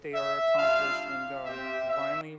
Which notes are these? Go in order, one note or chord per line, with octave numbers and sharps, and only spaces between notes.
E5
G3 D4 F4 F5
C4 G4 E5
E5